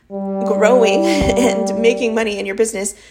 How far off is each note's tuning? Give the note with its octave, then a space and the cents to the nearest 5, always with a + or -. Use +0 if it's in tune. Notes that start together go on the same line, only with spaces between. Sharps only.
G3 -10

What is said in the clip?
growing and making money in your business,